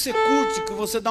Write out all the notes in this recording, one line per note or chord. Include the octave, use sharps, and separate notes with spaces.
A4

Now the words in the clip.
você curte, que você dá